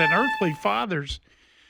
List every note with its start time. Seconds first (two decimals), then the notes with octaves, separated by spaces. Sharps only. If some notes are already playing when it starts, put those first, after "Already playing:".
Already playing: A5